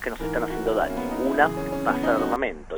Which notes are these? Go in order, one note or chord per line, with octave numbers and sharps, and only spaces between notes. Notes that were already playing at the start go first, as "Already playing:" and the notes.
G#2 E3 A#4
F#4
E4
C#4
A#3
B3
D#4
E4
F#2 C#3 E3 G#4
C#4
C#4
B3
D#4
F#4